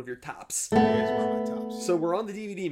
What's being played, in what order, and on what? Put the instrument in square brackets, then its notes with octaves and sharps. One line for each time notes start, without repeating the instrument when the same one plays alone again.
[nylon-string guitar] A3 B3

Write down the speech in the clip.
of your tops. It is one of my tops. So we're on the DVD